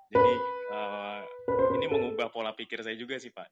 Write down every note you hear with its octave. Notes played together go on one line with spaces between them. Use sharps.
B4
B4
C5
B4
A4